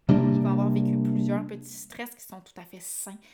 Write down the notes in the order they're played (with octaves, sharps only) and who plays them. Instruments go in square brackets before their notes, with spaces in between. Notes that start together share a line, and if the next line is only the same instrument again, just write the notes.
[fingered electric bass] C3 G3 A#3 D4